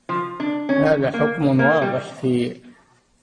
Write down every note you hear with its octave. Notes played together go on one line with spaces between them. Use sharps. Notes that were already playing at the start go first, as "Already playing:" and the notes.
F3
D4
C#4
A#3
A#3
G3